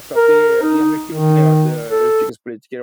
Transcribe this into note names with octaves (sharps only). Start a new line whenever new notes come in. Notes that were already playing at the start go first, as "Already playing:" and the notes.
A#4
D#4
D#3
A4